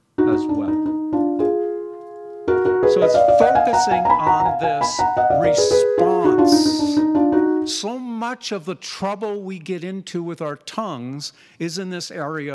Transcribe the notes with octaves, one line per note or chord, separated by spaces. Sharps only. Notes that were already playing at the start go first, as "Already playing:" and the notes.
D#4 F#4
D#4
D4
D#4
D#4
D4 F4
F4 G#4
F#4 A#4
F#4 A#4
G#4 B4
B4 D#5
D5 F5
D5 F5
D#5 F#5
F5 G#5
F#5 A#5
F5 G#5
A#5
G#5 B5
F#5 A#5
A#5
F5 G#5
F5 G#5
G#5 B5
F#5 A#5
D#5 F#5
D5 F5
A#4 D5
G#4 B4
G#4 B4
F4 G#4
D#4 F#4
D4 F4
D#4
D#4
D4
D#4
D4 F4
D#4 F#4